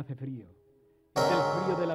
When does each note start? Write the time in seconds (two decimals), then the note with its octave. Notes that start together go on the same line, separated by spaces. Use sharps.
1.16 G#2 D3 F#3 C4 A#4 G5